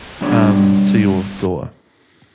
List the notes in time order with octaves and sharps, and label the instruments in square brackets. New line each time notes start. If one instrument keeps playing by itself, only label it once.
[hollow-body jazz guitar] B2 G3 D4 C#5